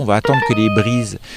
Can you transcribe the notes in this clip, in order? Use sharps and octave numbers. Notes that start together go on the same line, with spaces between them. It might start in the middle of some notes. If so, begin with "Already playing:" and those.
A#4
A5
A#4
D#5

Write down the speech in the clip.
On va attendre que les brises